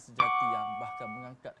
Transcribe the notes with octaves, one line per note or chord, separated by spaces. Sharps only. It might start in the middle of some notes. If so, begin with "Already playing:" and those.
F#5 C#6 D6